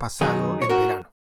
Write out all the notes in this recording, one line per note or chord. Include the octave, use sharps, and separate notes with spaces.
F#2 D#3 F#3 D#4 G#4
C#5
F#4 A#4